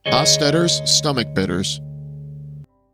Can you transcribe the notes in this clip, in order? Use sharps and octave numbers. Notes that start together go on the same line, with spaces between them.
D2 G#4 C#5 D#5